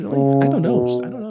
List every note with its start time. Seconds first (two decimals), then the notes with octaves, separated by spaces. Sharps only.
0.10 C#3
0.63 B2